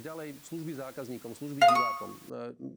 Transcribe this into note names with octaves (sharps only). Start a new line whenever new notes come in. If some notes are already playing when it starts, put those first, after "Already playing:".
F5
D#6
C#6